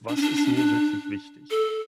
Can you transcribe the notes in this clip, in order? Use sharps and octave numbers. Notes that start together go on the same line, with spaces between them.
D4
C#4
D4
D4
C#4
D4
A4